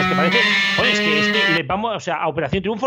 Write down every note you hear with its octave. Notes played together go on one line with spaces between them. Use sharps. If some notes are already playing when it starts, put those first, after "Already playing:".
Already playing: F#3
G3
G#3
G3
G#3
G3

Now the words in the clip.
Es que parece, joder, es que, es que le vamos, o sea, a Operación Triunfo